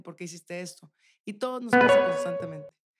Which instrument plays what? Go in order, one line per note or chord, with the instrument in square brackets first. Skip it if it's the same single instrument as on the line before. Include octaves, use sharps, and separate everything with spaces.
[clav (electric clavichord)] B3
B4
C#5